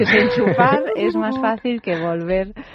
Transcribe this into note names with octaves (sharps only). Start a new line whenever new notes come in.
B4
C5
A4
E4
F4
E4
C4